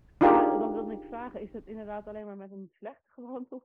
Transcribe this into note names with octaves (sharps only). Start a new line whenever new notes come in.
D4 D#4 F4 G4 G#4 A#4